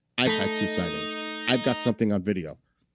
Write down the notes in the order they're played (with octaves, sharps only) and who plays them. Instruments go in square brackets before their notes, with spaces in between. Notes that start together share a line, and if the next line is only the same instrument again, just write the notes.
[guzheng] A3 B5 [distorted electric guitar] D#4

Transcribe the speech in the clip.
I've had two sightings. I've got something on video.